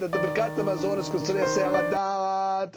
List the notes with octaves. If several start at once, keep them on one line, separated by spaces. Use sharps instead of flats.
D#3 D5
D#3
D#3
D4
D#3
D#3
A#4
D#3 C5
D4
D5